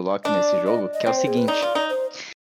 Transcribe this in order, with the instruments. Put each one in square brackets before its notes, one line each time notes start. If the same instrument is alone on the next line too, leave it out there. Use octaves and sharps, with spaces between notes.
[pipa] D4 [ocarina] D5 D#5
[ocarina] D#5
D#5
[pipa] C4 [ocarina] D5
[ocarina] C5
G#4
B4
[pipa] D#4 [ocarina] D5
[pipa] F4
D#4
[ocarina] C5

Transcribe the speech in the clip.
Locke nesse jogo, que é o seguinte.